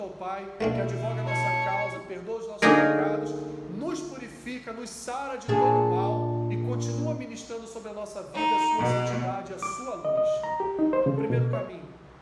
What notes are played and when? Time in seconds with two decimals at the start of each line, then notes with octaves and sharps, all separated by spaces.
0.61 B2 A3 A#3 D4 E4 E5
1.26 C#5 A5
2.62 D3 F#3 A#3 D#4 G#4 A#4
5.48 A#2 D4 F#4 G#4
8.34 D#4
8.78 B2
9.62 D6
10.05 D#5
10.18 D#5
10.44 A#5
10.60 G4
10.79 D#4
10.93 C5
11.06 C#3
11.18 A4
11.30 B2
11.53 C#5